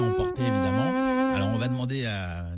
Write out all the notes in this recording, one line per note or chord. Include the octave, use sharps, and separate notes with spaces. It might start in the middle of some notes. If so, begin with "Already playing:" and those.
Already playing: F#4
C4